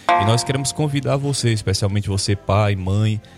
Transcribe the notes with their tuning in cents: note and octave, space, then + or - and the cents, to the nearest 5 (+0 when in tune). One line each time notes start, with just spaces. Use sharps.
F3 +0 A#3 +0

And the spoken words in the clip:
E nós queremos convidar você, especialmente você, pai, mãe,